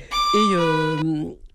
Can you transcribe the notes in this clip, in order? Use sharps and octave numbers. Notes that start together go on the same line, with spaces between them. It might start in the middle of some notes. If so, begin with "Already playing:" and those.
D6
B4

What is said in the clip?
et euh,